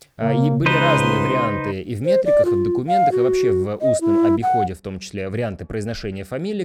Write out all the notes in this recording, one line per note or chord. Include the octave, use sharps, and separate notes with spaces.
C#3 A#3
C#2 D#4 B4 C5 C6
C5
D5
F4
F5
F#4
D#5
E4
F#5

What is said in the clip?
а, и были разные варианты и в метриках, и в документах, и вообще в устном обиходе, в том числе варианты произношения фамилии.